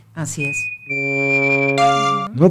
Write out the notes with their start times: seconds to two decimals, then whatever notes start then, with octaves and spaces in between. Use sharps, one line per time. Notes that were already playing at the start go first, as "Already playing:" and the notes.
0.40 D#7
0.89 C#3 D7
1.78 F5 D6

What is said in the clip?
Así es. ¿No?